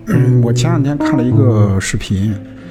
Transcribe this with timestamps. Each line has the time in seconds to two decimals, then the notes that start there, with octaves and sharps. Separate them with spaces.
0.14 B2
1.00 D#4
1.31 A2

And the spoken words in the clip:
我前两天看了一个视频，